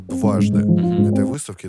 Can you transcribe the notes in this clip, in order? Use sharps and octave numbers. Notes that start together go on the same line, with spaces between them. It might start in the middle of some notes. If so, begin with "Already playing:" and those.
C4
G#2
G#2
G#2
F3
F4
G#2
C4